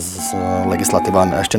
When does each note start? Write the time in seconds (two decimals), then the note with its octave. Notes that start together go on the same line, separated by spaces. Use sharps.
0.18 A#3 G5
0.30 F#5
0.36 A#3 G5
0.53 B3
0.70 D#4
0.88 F#4 G#5
1.06 A3
1.22 C4 G5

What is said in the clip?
legislativa ještě